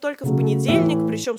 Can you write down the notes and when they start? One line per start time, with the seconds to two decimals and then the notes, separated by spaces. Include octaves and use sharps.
0.23 C#3 F#3 A3
0.68 A2 E3 E5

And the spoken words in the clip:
только в понедельник, причем